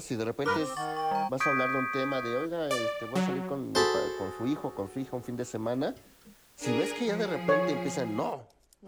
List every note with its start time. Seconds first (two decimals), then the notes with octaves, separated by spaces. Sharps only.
0.46 G2 A#4 B4 D6
0.58 C4
0.77 D#3 F#5 C#6 A6
0.97 G5 C#6
1.11 G3 A#5
1.40 C#6 D#6 G6 G#6 B6 D7
2.71 D5
3.16 F#3
3.75 F#4 G#4 A4 C5 A5 B5
6.61 D4 G#4 A#4
7.02 F3 G#4
7.49 C#5